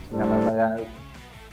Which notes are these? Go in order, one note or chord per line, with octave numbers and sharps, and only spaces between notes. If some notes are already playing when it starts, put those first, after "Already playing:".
A2 G3 D4 A4 C5